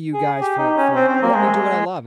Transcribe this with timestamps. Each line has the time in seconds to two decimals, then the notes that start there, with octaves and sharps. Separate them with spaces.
0.14 G#4
0.42 G4
0.58 D#4
0.76 C#4
0.96 C4
1.09 C4
1.22 A#3
1.35 G#3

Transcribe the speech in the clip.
you guys for for letting me do what I love